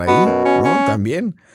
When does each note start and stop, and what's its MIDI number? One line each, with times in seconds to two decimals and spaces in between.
0.07 0.70 47
0.07 0.22 59
0.26 0.42 42
0.45 0.57 61
0.64 0.92 61